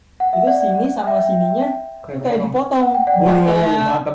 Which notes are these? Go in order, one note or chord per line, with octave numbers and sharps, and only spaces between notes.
F#5
E5
D5 F#5
E5 G5
F#5
G5
D5 F#5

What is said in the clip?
itu sini sama sininya Kayak kayak, dipotong. bukan Wuh, kayak mantap.